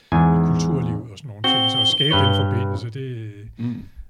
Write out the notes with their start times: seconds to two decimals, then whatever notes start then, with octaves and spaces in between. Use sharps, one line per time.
0.12 E2 G#2 G#5
1.44 C4 F#4 G7
2.11 G2 B4 C#5